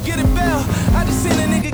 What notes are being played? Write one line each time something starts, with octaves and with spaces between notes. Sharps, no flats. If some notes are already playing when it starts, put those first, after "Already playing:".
Already playing: G#1 G#2
G#3 C4
G#3 C4
G1 G2 F3 G#3
C4
G3 A#3
G#3 C4
G#3 C4
G3 A#3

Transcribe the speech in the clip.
get a bell. I just seen a nigga